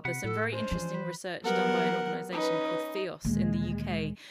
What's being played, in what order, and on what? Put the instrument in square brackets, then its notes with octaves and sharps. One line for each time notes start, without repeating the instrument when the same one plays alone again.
[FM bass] C3 [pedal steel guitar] B4 F#5
[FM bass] A2 [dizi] A4
[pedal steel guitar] G#3 C#4 D4 [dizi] C5
[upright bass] E3 [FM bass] F3
[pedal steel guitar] B4
[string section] F#3 G3 B3 [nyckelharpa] A#4 F#5
[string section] C#4 B4 [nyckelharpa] D#4
[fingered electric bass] D2 A#2 D#3 [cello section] G#3 [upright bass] A#3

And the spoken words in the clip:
There's some very interesting research done by an organisation called Theos in the UK,